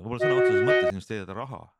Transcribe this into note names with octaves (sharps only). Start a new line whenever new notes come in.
F#4 D#5
F#4
F#4
F#4 D#5